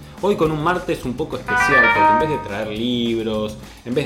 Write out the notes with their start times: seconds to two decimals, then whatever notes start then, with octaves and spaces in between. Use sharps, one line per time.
1.48 B3
1.60 G4
1.72 D5
1.84 A#4
1.95 D#4